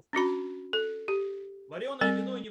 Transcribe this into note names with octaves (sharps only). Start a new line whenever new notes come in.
C#4 D4 F#4 B5
A4
G4
G3 C4 A#4 G#5